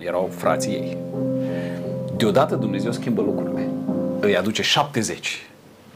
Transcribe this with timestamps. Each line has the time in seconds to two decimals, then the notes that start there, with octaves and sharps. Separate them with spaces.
0.09 F2
0.43 C3 G3 C4
0.77 F2
1.13 C3 G3 C4
1.48 F2
1.82 C3 G3 C4
2.16 F2
2.50 C3 G3 C4
2.85 G#1
3.20 G2 F3 C4
3.54 G#1
3.88 G2 F3 C4